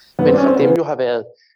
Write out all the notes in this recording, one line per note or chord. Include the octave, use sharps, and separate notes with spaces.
G2 D#3 B3
C4
D4
C#4
C4
C#3 E3 B3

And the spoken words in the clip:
Men for dem jo har været